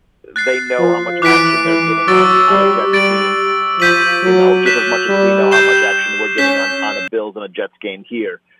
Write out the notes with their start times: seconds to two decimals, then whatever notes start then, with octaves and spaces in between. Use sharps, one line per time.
0.36 F#6 A6 C7
0.79 F3
1.22 E3 D6 F#6 B6 D7
1.65 E3
2.08 F#3 C#6 E6 A6 D7 G7
2.50 G3
2.93 G3 A6 D7 F#7
3.79 F3 G6 B6 D#7 F#7
4.23 F#3
4.66 F#6 B6 E7 G7
5.09 G3
5.51 G6 C7 E7 G7
6.38 C#4 G6 B6 E7 G7